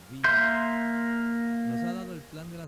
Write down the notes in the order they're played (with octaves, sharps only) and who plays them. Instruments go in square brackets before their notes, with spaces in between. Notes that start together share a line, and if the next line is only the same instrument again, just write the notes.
[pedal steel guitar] A#3 E5 C6 G6